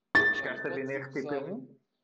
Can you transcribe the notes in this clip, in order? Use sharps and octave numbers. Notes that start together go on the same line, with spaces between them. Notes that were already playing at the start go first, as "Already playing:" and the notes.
A6